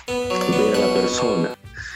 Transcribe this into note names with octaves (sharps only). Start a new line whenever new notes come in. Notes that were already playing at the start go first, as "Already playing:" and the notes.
B3
F#3
D5
B3
B2 F#5
B2
B2